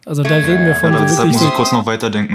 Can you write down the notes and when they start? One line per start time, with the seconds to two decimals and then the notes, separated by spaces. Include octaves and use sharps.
0.25 A3 G#6
0.88 G4
1.37 C4 C#4 E5 C6 D#6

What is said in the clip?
Also da reden ja, wir von ja, so deshalb muss so ich kurz noch weiterdenken